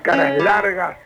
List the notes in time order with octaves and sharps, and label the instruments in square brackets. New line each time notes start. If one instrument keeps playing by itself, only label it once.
[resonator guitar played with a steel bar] C#4
G3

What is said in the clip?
caras largas,